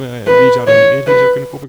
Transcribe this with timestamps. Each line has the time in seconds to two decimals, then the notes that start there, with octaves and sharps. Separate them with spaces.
0.27 B4
0.67 C#5
1.07 B4